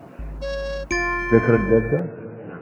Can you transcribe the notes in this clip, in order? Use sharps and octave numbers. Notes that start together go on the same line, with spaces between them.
G#1
C#5
F1 F4 C6 A6 D7
G1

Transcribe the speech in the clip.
ذكر الدابة؟